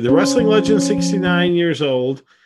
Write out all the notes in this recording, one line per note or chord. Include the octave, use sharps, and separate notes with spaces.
C#4 C5
F3
C#4
F3
F3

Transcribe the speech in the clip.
The wrestling legend, 69 years old,